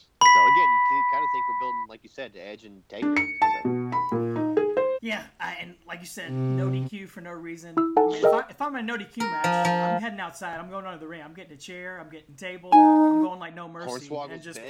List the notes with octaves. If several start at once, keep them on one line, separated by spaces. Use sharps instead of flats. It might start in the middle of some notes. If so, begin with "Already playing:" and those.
B5 B6
D4
C#7
A5
B2
B5
A#2
D#4
G#4
C5
C3
E4 E6
D#4 A4 F#5 G#5 A5
G#4 A#4 D#5 G5 E6
A#4
F3
F3
D#4 G#5